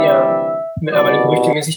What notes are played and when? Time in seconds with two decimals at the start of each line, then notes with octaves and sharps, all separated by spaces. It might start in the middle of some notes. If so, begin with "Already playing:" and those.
Already playing: D2 C3 E3 G3 E5
0.92 C2 B2 G3 D5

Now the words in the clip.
ja mittlerweile gerüchtemäßig